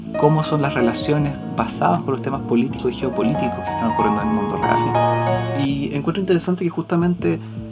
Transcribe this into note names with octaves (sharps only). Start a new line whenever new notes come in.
G#2 D#5
G#2
G#2 C#5 F#5
G#2
A#3
A#2
A#3
A#3
C#2
F#3 C#5
D#5
F#5
F#2 D#5 G#5
D#3 F#5 A#5
A#5
G#3 G#5 C#6
G#3
A#2 F#5 A#5
A#2 D#5 G#5
F#3 C#5 F#5